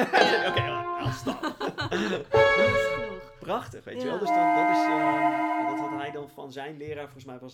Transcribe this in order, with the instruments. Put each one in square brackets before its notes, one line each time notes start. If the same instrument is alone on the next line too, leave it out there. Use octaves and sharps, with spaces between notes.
[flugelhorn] F4 [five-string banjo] G#4 G5
[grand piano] A4 [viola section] C#5
[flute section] D#4 F5 A5 B5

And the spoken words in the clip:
Oké, I'll stop. Dan is genoeg. Prachtig, weet je wel. Dus dan, dat is, ehm, dat had hij dan van zijn leraar, volgens mij was